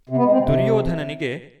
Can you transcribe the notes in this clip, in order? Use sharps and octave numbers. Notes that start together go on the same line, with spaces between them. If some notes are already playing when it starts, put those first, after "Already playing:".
C3
B3
G#3
C4
C3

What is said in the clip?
ದುರ್ಯೋಧನನಿಗೆ